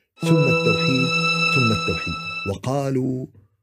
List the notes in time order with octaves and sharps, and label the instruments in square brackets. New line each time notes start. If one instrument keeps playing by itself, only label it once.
[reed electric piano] E3 B4 [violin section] E6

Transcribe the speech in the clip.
ثم التوحيد ثم التوحيد. وقالوا